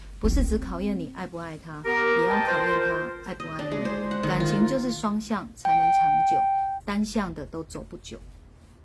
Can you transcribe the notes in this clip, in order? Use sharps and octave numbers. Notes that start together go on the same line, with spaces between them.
C4
B3 G4 A#4
B4 C5 D#5 G5 A5
F4 A#4 C5
D#5
D4
G#3
C5
F#5
D#3
F4
G5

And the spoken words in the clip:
不是只考验你爱不爱他，也要考验他爱不爱你。感情就是双向才能长久。单向的都走不久，